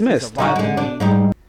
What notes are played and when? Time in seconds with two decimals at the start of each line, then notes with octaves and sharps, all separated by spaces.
0.38 D3 D#4 F#4
0.56 D3 G#3
0.77 D4
1.00 G#2 G3 D#4